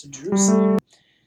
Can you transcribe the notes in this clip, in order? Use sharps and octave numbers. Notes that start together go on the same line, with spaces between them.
G3
A3